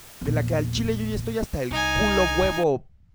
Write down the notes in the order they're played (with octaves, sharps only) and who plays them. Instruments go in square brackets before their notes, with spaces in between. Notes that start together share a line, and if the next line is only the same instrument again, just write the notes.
[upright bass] A#1 E2
[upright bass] C2 [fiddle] D#4 G#5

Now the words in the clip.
de la que al chile yo ya estoy hasta el culo huevo